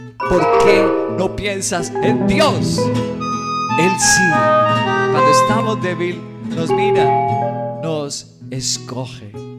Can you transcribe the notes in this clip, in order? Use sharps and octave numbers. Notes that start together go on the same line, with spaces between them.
G#4 C5 B5
A#4 F5 G#5 A#5 B5
G4 G#4 A#4 G#5 A5 B5
E4 A4 C5 D#5
G4
G#5
B2
G3
A2
E2
B4
D#6
A5
G#5
D#4
A#5
G4
C5
G4 G#5 F7
F5 G#5
D5